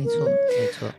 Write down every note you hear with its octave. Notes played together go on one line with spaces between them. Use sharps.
A#4
C#5
B4